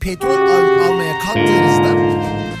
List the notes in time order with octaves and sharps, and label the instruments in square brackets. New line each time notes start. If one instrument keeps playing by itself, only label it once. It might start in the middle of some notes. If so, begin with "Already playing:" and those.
[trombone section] C#3 G4 [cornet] F#4
[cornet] A#5
[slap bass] G#2 [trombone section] D3 A#3 F4